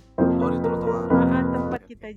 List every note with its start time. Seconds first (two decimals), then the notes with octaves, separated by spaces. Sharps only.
0.18 F2 C3 F3 A#3 C5
0.41 B4
0.64 A#4
0.87 A#4
1.10 F2 C3 F3 A#3 B4